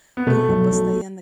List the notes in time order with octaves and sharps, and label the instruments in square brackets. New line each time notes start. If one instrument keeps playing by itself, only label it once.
[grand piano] B3
[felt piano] B2 [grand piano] A3
[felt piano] B1
F#3